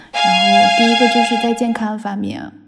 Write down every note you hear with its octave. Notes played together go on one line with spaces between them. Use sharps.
F5 G#5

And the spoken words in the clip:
然后，第一个就是在健康方面，